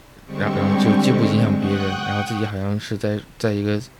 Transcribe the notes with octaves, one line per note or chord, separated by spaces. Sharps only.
D3 G3 G#3 C4 G4 C#6
G#3
F#5 G5 C#6 D#6 F#6